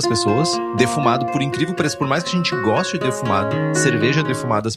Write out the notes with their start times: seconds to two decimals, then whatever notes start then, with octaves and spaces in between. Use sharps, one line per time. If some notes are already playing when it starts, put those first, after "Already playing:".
0.03 F4
0.28 C5
0.53 A#3
0.78 A#3
1.03 F4
1.28 C5
1.52 F#4
1.77 C#5
2.02 C4
2.26 C4
2.52 F#4
2.77 C#5
3.01 G#3
3.25 C#4
3.51 D#3
3.75 F#4
4.00 G#3
4.25 C#4